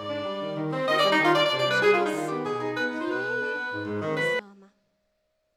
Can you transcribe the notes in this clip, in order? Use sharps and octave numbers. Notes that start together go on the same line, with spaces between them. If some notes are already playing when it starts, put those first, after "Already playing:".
Already playing: G#2 D5
D4
G3
D#3
D#3
C4
D#3 D#5
D5
G3
D#4
D#3 F4
D4 D5
D5
C3
D5
G3 B4
G3 G#4
F4
D4
D#4
D#3 F4
B3 G4
B2 G#4
D#4 G#4
B3 B4
D#4
C5
B2 B4
B3
D4
B3
G#2
G#2
D#3
F3 B4